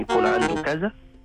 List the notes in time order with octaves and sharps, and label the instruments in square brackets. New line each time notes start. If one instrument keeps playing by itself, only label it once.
[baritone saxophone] A#3 [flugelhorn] F#4
[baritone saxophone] A3
D#3
E3
D#3